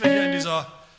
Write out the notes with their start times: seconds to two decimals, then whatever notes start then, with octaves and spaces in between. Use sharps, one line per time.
0.04 C#4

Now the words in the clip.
wir hier in dieser